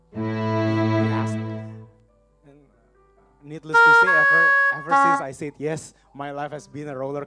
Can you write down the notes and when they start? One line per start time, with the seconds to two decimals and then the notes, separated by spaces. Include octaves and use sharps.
0.15 A2 A3 E4
3.73 A#4
4.07 C#5
4.91 C#4